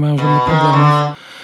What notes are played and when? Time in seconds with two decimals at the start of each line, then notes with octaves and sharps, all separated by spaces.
0.18 B2
0.47 D#3
0.73 D3